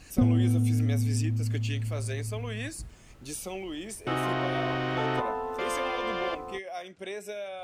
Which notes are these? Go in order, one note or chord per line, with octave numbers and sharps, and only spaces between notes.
A2 B3
C3 D#4 F#4 G#4 E5
F4 A#4
A4
B3 C4
F4 C5 D5